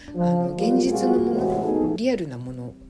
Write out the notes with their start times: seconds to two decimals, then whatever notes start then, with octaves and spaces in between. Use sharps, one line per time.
0.15 F3
0.58 F#3 G3 A#3 F4
0.90 G3 C4 F4 F#4 G#4
1.31 A2 C3 E3 G#3 F#4
1.63 A3 B3 D#4 G#4 A4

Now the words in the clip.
あの現実のものリアルなもの